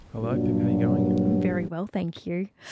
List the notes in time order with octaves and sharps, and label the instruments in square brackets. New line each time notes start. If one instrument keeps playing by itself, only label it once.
[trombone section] G2 A#2 F#3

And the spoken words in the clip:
Hello, Pip. How are you going? I'm very well, thank you.